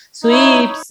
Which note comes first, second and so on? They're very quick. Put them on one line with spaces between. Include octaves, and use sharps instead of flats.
D#4 E4 C#5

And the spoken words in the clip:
sweeps